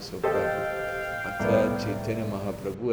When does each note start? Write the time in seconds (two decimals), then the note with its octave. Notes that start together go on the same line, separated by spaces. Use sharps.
0.24 G4 A4 C5 D#5 F5 G5
1.40 C2 A2 B3 A4 D5